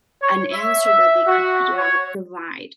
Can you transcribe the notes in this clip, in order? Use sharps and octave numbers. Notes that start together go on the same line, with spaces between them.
C#5
E5
E5
F#4
C#5